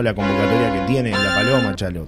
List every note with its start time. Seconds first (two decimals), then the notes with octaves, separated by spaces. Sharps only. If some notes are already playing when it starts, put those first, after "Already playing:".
0.20 C#4 F4 B4
1.11 C4 F6 A6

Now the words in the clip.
La convocatoria que tiene en La Paloma, Chalo.